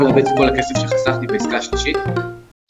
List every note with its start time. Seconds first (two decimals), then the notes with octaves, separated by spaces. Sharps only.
0.09 C3 D#3 G3 A#3 F4
0.26 G5
0.37 D#5
0.42 A#1 F5
0.59 F5
0.75 A#2 G3 D#4 D#5
0.91 C5
1.07 A#2 F4
1.29 G4
1.40 A#3 D#4
1.51 F4
1.73 A#1 G4
1.94 G4
2.06 A#2 F3
2.16 F4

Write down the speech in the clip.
לאבד את כל הכסף שחסכתי בעסקה השלישית,